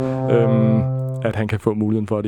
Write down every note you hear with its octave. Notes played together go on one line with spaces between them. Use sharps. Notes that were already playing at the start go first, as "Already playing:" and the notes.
Already playing: C3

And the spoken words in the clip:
øhm, at han kan få muligheden for det.